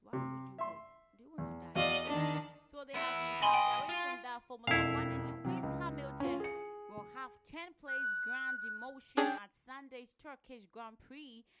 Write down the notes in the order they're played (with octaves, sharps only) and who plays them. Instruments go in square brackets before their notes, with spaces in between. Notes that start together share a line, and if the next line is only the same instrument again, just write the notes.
[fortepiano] C3
E5 C6
E2
[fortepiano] E2 F#4 F5 [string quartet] D5 D#5
[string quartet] D#3 D4
[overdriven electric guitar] B3 E4
[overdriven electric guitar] B1 D#5 [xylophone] G#5 B5 C6
[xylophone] G5
[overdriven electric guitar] F4
[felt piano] E1 F2 [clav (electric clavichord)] E4 F5
[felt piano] C3 F#3
C#2
C#4 F4
G#4 C#7
[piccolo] F#6
[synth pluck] C#4 D4 G#4 [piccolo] G5